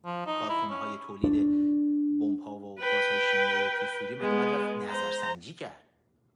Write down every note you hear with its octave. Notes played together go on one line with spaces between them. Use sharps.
F3
D#4
E4
C#4
D4
B4 G5
G#3 B3
C5 A#5